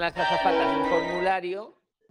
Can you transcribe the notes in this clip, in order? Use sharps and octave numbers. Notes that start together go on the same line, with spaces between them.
D5 E5 G5 A#5 G6
C#4 E4 A#4 B4 G5
D#4 B6